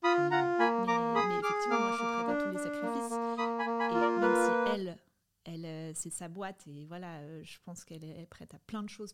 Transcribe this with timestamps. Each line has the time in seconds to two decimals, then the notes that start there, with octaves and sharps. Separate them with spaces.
0.04 F4 B5 D#6
0.31 F4 F#5 A#5
0.59 A#3 G#5 B5
0.87 A#3 A#5 D6
1.15 G#4 B5 D#6
1.42 G#4 D6 F6
1.70 A#3 D6 F6
1.98 A#3
2.27 D4
2.54 D4
2.82 A#3
3.10 A#3
3.37 A#3 B5 D#6
3.59 G#5 B5
3.65 A#3
3.80 G#5 B5
3.94 F4
4.01 A#4 D5
4.21 A#3 B4